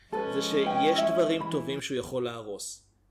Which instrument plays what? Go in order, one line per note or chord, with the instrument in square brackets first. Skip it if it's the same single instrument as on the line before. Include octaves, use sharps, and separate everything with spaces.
[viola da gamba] F3 G#3 C#4 [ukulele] A4 B4
[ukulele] B4 G5
E4 E5
[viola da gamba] E3 [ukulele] B5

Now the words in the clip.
זה שיש דברים טובים שהוא יכול להרוס.